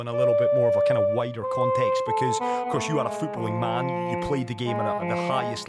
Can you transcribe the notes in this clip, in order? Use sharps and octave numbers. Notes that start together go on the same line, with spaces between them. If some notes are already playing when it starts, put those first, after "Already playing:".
D5
C5
A4
B3
B3
A3
G#3
F3
G#3
F3
G#3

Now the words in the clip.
in a little bit more of a kind of wider context because, of course, you are a footballing man. You played the game at, a, at the highest